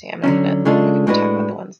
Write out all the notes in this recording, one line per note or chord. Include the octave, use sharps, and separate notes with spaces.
D3 F#3 C#4
C#3 G#3 D4 F4 A4
A2 G#3 D4 F#4 B4